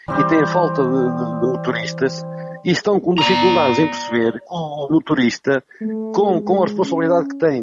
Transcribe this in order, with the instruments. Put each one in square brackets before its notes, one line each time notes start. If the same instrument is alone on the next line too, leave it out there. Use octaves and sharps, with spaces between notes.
[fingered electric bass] E3 [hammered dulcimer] G3 C4 G4
[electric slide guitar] D5 A#5
[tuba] A3
G#3
C#4